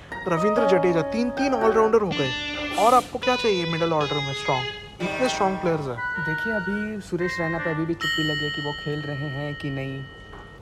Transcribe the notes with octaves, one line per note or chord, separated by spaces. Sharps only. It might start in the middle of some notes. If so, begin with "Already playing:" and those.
A#5
D#5
C#4
G5
F#4
D4
B4
G#4
G#2 D#3 G3
B5 F#6
A#4
C5 A#6
D4
E6 A#6 F#7 G7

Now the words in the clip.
Ravindra Jadeja तीन तीन ऑलराउंडर हो गए। और आपको क्या चाहिए मिडल ऑर्डर में स्ट्रॉन्ग इतने स्ट्रॉन्ग प्लेयर्स हैं। देखिए अभी सुरेश रैना पे अभी भी चुप्पी लगी है कि वो खेल रहे हैं कि नहीं।